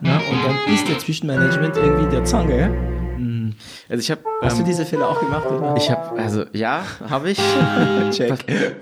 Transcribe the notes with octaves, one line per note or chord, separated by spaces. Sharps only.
E3 F#3
A#4
B2 G#3
G#4
D4 G4
C4 A#4
E3 F3 G3 C#5 F#6
B1 F3 A4
A4
F3
B4
A#4
C3
D3
E3
A#2
G#2 G#3 G4 F5